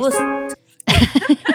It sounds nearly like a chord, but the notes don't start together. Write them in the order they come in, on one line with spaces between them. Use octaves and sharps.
C#5 G#4 C5 C#4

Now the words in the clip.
Cruz.